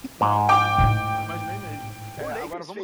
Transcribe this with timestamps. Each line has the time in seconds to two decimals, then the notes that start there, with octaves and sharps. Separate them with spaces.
0.21 G#2
0.49 G5 D6
0.78 A2 D#4